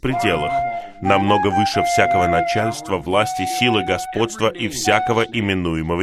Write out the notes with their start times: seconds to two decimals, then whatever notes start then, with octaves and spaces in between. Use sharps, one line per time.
0.13 F5
1.05 G5
1.27 G#5
1.51 G5
1.74 F5
3.12 F#5
4.85 F#5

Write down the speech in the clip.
пределах, намного выше всякого начальства, власти, силы, господства и всякого именуемого